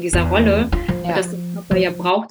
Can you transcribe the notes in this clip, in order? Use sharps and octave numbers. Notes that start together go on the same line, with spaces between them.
E2
F4
F3
F3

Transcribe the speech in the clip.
dieser Rolle ja. und dass der Körper ja braucht,